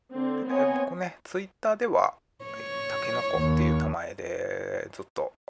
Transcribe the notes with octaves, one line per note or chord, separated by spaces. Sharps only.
D3 C4
B3 C4 C#5 D#5 G#5
C#5
D#2